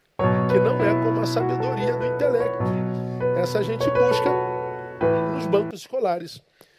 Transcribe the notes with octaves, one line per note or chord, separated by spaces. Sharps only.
B2 F#3 C#5
B4
E4
F#4
A4
B4
B4
B4
C#5
B2 F#3
B4
C#5
B4
A4
F#4
A2 E3 B4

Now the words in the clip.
Que não é como a sabedoria do intelecto. Essa a gente busca nos bancos escolares.